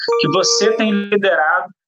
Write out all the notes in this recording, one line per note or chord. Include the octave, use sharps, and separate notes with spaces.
A#4 D6